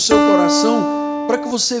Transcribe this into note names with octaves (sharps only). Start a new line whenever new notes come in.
D4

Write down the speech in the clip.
seu coração para que você